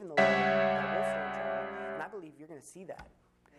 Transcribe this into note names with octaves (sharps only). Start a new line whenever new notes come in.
C#2 G3 C#5 E5 F#5 B6